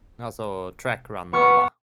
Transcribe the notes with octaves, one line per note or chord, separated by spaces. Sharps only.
B3 C#6 F6